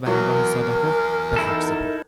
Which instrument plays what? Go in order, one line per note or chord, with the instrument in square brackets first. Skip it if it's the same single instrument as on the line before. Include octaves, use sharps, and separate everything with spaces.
[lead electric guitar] E2 [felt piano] E3 F#3 [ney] A#4
[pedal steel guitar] D#4 E4 A4